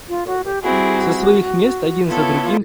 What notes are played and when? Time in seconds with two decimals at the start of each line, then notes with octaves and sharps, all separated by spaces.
0.09 F4
0.27 F#4
0.45 G4
0.62 G3 C4 E4 F#4 G#4
2.06 B3 E4 F4 A4 C#5
2.42 F4